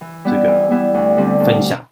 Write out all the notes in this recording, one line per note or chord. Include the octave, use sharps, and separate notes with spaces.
E3
G3 B3 E4
E3
G3 B3 E4
D2
D3 G3 C4
D2